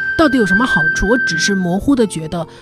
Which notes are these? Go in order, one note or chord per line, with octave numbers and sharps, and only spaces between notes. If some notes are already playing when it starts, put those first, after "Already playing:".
Already playing: G6